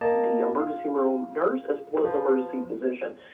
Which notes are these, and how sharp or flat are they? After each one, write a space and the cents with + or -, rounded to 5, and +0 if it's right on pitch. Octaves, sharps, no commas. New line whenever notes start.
A#3 +0 D#5 -5 A5 +0
F4 +0 F5 +0
F3 +10 B4 +30